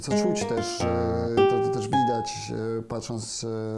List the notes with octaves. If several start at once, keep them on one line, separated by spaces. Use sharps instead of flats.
G#3
A#3
F4
F2
G4
G#5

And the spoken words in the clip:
co czuć też, to, to też widać e, patrząc